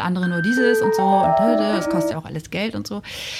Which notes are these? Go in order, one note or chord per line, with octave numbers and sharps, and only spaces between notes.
G6
A4
A#5
G5
D5
E5
D#4
D5
E4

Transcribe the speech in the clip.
andere nur dieses und so und das kostet ja auch alles Geld und so.